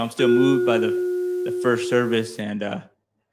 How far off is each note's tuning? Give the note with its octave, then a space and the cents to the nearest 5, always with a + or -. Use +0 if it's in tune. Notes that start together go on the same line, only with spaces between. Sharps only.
F#4 -45